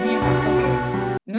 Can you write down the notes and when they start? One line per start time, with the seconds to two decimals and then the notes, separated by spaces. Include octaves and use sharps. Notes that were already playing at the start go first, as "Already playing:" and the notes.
Already playing: B3 D4 F#4
0.22 C2
0.58 B2
0.94 G3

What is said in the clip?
mí me pasó que no